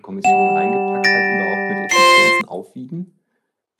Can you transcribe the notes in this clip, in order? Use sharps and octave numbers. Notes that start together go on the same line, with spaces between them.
G3 F#5 E7
A6 A#6 D7
F4 C5 C6 C7